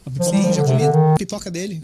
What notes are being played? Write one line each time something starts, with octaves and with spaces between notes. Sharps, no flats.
F3
G3
F3
D3
C3
D3
D#3